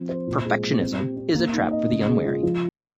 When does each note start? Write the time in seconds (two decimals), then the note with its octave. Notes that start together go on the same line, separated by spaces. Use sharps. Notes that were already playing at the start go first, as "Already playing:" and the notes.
Already playing: F3 C4
0.09 C5
0.27 A#2
0.45 G#3
0.63 A#2
0.81 C4
0.99 G4
1.17 C4
1.35 A#3
1.53 D#4
1.71 D#5
1.89 C#3
2.07 G#3
2.25 F4
2.43 F3